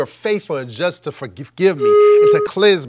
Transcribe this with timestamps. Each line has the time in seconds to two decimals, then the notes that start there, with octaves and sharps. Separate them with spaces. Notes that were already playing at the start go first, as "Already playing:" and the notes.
1.79 G#4